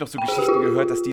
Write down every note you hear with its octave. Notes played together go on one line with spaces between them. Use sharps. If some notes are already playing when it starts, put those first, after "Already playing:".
G5
G#4
G4
F4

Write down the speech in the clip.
noch so Geschichten gehört, dass die